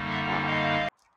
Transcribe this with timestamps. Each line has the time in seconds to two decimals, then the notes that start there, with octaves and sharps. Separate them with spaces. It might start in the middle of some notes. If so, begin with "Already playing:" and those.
Already playing: F#2 D3 G3 A#3 D#4
0.10 E5 F#5
0.46 D#5 F5